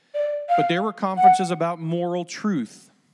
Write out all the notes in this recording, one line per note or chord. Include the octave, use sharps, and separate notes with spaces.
D5
F5
F#5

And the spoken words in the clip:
But there were conferences about moral truth